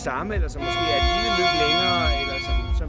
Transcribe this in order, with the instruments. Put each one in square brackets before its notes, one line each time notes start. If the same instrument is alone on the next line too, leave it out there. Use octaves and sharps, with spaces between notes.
[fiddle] F4 C#6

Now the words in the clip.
samme, eller som måske er et lille nyk længere, eller som, som